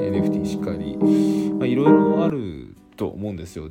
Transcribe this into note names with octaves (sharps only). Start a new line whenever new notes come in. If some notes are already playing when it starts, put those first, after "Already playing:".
Already playing: G#2 D#3 G3 B4
G#2 D#3 G3
G#2 D#3 G3
G#2 D#3 G3 A#4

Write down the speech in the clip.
NFT しっかり。いろいろあると思うんですよ。